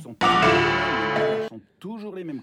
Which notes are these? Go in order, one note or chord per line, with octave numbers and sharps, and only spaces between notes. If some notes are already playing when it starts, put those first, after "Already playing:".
A#1 F#5 D6 F7
D2 A2 E4 F4 C#7 E7
A3